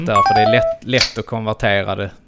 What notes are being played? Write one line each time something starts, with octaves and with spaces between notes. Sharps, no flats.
C#6
G5
F#5
E5